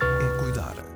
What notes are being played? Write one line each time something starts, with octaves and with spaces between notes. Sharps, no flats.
C#2 C3 B4 C#6 F6 A6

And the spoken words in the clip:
é cuidar.